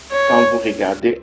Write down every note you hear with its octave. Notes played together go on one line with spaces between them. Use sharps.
C#5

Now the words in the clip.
quand vous regardez